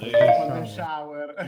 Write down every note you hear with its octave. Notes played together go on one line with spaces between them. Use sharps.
D5
D#5
F5